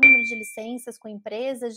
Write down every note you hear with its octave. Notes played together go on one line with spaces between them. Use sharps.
D7